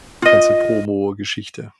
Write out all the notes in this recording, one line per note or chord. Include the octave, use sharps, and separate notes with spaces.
F4 D#5